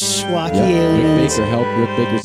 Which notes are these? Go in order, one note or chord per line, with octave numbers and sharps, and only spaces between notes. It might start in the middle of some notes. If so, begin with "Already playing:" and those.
Already playing: G#2 G3
G5
D#2 D3 G3 F5
D#5
D#5
C5
G#2 G3 B4
C5